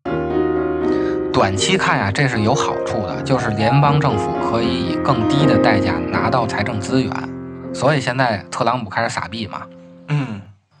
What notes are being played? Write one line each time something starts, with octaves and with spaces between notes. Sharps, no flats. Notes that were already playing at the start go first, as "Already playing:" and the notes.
D#2 D#3 C#4 F4
D#4 F#4
C#4 F4
C2 C3 F3 D#4 F#4
C2 C3 D#3
C#2 C#3 F3 F4 G#4
A#4 C#5
C5 D#5
D#5 F#5
D#2 C#3 F3
D#5 F#5
F5 G#5
F2 D#3
F4 G#4
C#4 F4
F2 C3 F3 C4
C4 D#4
F4
D#4
C#4
C2 A#2 F3 C4 D#4
F2 C3 F3 C#4 F4
F2 C3 F3
F3 C4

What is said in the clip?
短期看呀，这是有好处的，就是联邦政府可以以更低的代价拿到财政资源。所以现在特朗普开始撒币嘛。嗯